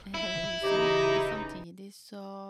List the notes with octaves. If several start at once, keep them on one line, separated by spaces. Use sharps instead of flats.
E4
C#3 E3 D#4 G4